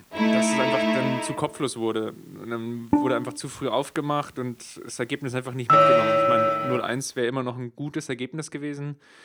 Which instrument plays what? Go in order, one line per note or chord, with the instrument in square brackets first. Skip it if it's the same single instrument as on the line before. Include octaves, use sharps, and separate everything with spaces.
[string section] A3 D#4 E4
[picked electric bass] D4
[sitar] A2 D#3 [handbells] E6